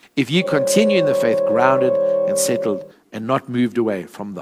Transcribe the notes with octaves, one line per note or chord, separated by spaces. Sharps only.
D#3 G3 C5 C#5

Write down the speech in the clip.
If you continue in the faith, grounded and settled, and not moved away from the